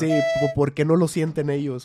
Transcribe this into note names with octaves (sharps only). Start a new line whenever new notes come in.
E5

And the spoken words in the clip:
Sí, po- ¿por qué no lo sienten ellos?